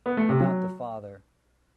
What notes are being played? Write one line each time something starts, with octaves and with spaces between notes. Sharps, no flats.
B3
A3
C3
F#3